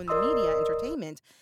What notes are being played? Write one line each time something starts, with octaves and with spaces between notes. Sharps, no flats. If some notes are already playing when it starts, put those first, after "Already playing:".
A#4 D5 D#5 C6 D#6 E6